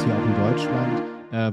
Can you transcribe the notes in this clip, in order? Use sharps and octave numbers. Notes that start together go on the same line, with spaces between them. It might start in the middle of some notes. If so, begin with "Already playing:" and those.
Already playing: D#3 A#3 D4 F4